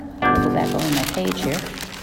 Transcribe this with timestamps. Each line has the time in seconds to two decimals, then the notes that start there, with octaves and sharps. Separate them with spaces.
0.22 G1 B2 D4 F#5 G6 G#6